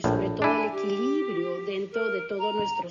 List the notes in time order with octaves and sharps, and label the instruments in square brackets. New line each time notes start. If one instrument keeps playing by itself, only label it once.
[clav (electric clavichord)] A#1 A2
[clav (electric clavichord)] D4 E4 [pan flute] G#5
[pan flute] G4
A#4
A#5